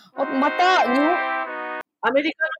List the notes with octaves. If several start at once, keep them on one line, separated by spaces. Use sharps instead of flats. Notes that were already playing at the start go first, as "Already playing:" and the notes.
C4 D#4 F#4 C5
C4 E4 G4
B3 D#4 F#4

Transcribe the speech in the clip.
また、日本、アメリカ